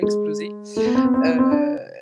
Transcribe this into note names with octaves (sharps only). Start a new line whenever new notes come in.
G#3
A3
B3
C4
B3
C4
B3
C4
D4